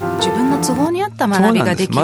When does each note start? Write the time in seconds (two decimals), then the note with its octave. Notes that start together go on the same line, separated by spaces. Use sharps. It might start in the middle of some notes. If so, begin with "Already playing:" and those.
Already playing: E2 C3 F3 E4 F4 G4
0.19 A4
0.49 E2 D3 F3